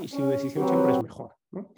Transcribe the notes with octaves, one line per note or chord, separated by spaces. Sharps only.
C#4
F#3 C4 F#4 G4 B4 C#5